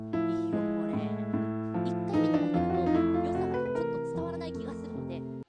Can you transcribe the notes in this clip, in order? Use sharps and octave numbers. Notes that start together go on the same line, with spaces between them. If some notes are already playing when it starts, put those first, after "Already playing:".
Already playing: A2
F3 E4
G#3
A2
A2
F3
E3 D#4
D4
F2 F4
F#4
F4
D#4
A3 E4
F4
C3 F#4
B4
B4
E3 A#4
F2
A3
C3